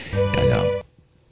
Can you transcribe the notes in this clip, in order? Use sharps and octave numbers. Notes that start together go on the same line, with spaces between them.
G2 B4 D5